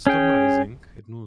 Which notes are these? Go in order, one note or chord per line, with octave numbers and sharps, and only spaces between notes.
C#4 G#4 G5